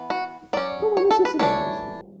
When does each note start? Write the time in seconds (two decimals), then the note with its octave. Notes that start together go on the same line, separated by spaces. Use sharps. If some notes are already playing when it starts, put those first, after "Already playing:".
Already playing: E3 B3
0.10 F#4
0.53 F#3 C#4 D5
0.97 C#5
1.11 A4
1.25 B4
1.39 E3 A3 D4 C#5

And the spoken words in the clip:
Necessidade.